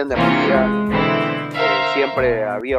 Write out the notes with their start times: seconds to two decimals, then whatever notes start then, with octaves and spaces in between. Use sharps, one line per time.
0.15 C3 E3 A#3 C4 C#4 F4
0.44 G#3
0.89 B2 D3 E3 B3 C4 E4
1.53 A#4 C5 E5 F5
2.15 B2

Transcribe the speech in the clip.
energía. siempre había